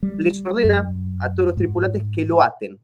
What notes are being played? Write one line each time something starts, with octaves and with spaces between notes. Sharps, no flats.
G3
F#2
G#2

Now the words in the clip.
les ordena a todos los tripulantes que lo aten.